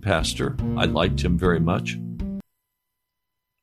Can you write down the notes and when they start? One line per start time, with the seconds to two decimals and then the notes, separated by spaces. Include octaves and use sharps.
0.19 A#1 C4
0.43 B1
0.59 C#2 A#2
1.02 C#2 A#2
1.43 A#2 F3
2.19 G3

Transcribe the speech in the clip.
pastor. I liked him very much.